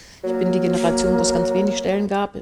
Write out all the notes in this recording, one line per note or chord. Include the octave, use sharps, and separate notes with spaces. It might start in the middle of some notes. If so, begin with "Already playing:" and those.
F#3 A#3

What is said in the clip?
Ich bin die Generation, wo es ganz wenig Stellen gab.